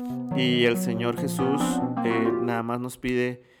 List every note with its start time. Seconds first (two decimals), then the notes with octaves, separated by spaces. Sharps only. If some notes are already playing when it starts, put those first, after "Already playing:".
Already playing: B3
0.10 C3
0.31 D#3 F#3
0.53 B2
0.74 F#3
0.97 A#2
1.18 F3
1.39 A#2 B3 C#4
1.60 F3 C4 D4
1.82 B2
1.97 A#3 C4
2.05 F#3
2.11 E4 F#4
2.25 A#2 F4 G4